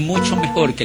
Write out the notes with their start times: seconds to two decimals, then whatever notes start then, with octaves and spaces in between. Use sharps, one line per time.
0.14 G2 F#3 A#3 A4 B4
0.38 A5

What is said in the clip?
mucho mejor que